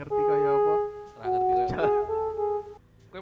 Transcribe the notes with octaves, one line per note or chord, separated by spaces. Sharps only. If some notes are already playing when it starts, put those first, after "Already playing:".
G#4
F#4
G#4
A4
G#4